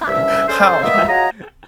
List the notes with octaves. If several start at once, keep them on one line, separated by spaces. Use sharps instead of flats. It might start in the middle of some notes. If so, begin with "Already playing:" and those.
C2 G2 G3 C#4 E5
C#4 D4 G#4 A4 C5
A#3 B3 F4 D#5 E5
F4 F#4 G#4 C#5 D#5 A#5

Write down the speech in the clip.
how